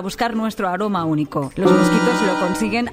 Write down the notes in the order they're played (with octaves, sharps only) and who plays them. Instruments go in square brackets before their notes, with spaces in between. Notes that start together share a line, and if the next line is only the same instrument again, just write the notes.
[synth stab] F3 F#3 [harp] D4 D#4 [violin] B4 [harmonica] G5 A#5 F6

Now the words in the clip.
buscar nuestro aroma único. Los mosquitos lo consiguen